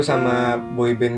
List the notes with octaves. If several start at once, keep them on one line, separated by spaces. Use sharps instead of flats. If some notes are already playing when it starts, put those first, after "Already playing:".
A#3 F4 A#4 F5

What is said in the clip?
sama boyband